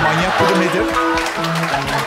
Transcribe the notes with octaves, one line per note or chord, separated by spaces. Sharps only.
A2 F#6 A#6
C#4 E4 B4 E5 B5
B4 C#6 D#6
E3 E5
C#3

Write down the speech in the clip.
manyak bu nedir?